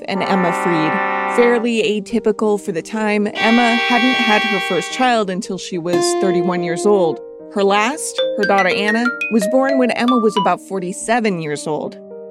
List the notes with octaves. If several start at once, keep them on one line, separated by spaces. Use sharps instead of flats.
G3 C4 F#4 A5
G4 C#6
F4
C5
G6
B6
A#4
A#6
F6
D#7
D#5
E5
D6
B5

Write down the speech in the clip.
and Emma Freed. Fairly atypical for the time, Emma hadn't had her first child until she was 31 years old. Her last, her daughter Anna, was born when Emma was about 47 years old.